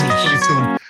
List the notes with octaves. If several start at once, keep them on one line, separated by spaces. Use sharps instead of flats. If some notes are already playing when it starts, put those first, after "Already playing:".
Already playing: F#3 B3
D#5
D5
C#5
F#3 A#3 C#4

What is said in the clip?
Führungspositionen.